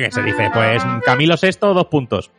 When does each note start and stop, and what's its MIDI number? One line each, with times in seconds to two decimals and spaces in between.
0.13 0.25 59
0.26 0.47 62
0.26 0.47 65
0.26 0.47 71
0.26 0.47 81
0.51 0.68 53
0.51 0.68 55
0.51 0.68 57
0.51 0.68 58
0.51 0.68 68
0.51 0.68 70
0.74 0.92 54
0.74 0.92 60
1.01 1.16 71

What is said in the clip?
Que se dice, pues Camilo Sexto, dos puntos.